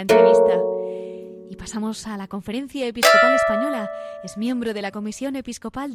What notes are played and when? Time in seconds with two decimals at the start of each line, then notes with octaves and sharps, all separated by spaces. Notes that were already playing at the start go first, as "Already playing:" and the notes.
0.09 F#3 A3 A#3 F#4
3.03 D5 E5 F6